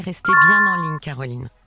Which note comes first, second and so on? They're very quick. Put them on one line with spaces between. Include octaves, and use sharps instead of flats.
F6 C#6 A6 C6